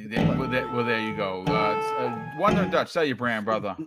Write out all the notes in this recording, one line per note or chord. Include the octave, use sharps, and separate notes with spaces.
A1 E2 G2 A4
D3 A4
G#5
F#2 F4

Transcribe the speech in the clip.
Well, there, well, there you go. Uh, it's, uh, Wandering Dutch, sell your brand, brother.